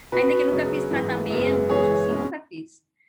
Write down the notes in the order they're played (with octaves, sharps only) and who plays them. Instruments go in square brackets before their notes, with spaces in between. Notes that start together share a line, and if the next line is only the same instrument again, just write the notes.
[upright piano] B2 B3 F#4 B4
C#3 F#3 C#4
G#2 E3 B3
F#2 C#3 G#3 B3
C#3 E3 G#3 B3 G#4 C#5
B2 G#3 C#4